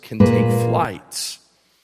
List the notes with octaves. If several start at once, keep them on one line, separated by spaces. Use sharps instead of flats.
A#2 A#3 G#4 B4